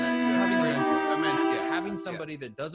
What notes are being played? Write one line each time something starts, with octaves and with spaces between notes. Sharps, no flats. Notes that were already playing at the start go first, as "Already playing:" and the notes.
Already playing: B3 E4
D#4 G4
E4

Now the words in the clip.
that you have having a, great- mentor, a men- Ha- yeah, having yeah. somebody that does